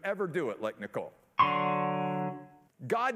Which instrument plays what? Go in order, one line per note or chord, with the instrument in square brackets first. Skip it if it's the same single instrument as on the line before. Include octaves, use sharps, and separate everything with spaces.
[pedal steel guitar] D3 F#3 C6 C#6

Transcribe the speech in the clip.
ever do it like Nicole. God